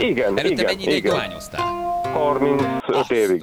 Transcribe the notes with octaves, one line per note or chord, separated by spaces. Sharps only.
D#5
F4
C3
C3 A#3